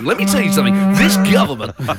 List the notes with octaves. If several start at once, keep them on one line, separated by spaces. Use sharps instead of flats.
G3